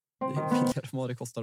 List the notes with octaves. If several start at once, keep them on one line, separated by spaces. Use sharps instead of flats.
C4
D#3
B3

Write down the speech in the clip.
det är billigare än vad det kostar.